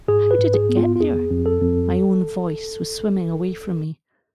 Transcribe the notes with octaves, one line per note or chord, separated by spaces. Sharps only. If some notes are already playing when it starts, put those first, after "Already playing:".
G#2 G#4
B4
G#2
G#4
B3
F4
F4
F2 G#4
F2
A4
F2